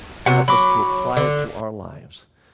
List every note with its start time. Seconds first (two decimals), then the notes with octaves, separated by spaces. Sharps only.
0.26 C3 F#3 B3 F#5
0.48 F#3 B5 D6
1.17 D3